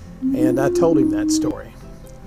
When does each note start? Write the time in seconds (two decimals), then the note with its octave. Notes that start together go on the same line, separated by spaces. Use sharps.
0.21 C4
0.30 C#4
0.38 D#4
0.48 F4
0.58 F4
0.79 C#4
0.89 D#4